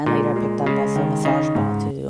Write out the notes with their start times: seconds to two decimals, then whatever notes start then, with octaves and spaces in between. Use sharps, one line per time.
0.06 A#2 G#3
0.36 G#3
0.66 C#3 G#3
0.96 D#3
1.25 C#3 D#4
1.55 G#2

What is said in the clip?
and later, I picked up also a massage ball to